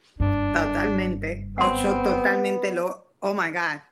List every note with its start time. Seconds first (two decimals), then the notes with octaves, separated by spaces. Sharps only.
0.20 F#1 G2 D4
1.58 B3 C4 F#5 C6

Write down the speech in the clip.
totalmente. Oh, yo totalmente lo, oh my God.